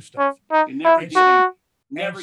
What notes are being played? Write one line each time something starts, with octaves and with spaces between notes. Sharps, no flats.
C#4
D#4
E4
F#4